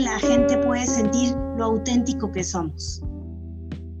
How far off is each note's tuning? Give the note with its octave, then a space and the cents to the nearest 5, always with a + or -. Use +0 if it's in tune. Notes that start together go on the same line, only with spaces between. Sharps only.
C#4 +40
C#4 -35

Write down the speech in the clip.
la gente puede sentir lo auténtico que somos.